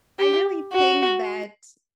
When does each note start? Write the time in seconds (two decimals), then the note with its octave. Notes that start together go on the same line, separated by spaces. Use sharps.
0.19 G4
0.73 F#4